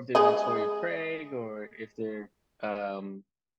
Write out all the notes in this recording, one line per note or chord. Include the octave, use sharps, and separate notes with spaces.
G#3 G#4 D#5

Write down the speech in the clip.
If they're going Torrey Craig or if they're um,